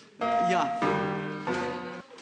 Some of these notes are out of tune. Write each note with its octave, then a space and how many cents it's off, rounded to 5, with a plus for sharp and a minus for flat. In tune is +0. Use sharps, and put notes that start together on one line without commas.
A#3 +0 D#5 +40
D#3 -40 G3 +0
F3 +35 B3 +0 A5 +0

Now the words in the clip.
ja. Ich würde noch